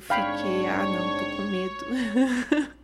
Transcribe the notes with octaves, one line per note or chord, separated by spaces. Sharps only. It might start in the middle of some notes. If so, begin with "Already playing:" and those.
G#2 C4 D4 C#5 F5 G5 B5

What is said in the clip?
fiquei, ah não, tô com medo.